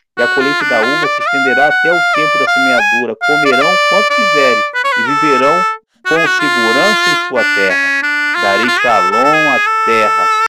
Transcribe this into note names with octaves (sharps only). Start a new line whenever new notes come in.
F#4
F4
D4
F4
D5
D5
F5
F#5
F#5
F5
D5
F5
G#5
F5
D5
F5
D5
D5
B4
C#5
B4
A4
A4
F#4
G#4
F#4
F4
D4
C#4
D4
F4
D4
F4
G#4
A4
A4
A4
G#4
A4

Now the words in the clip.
e a colheita da uva se estenderá até o tempo da semeadura. Comerão quanto quiserem e viverão com segurança em sua terra. Darei shalom à terra.